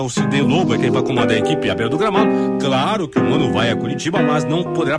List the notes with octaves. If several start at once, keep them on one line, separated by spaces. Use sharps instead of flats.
G#2 D#3 G3 G#3
B3
D#4
F4
G4
G#4
D#3 B3 D4
G#4
G4
G4
G4
G#4
G4
B2 G3 C4 D#4 G4 G#4
C3 F3 G#3 B3 G4
D#3 B3 D#4
F4